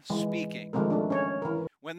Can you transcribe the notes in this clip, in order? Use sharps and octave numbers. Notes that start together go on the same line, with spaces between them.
E3 G#3
D#3 F3 G#3 A3 C4 A#4
A3 D4
C#4 C#5
E3 A#4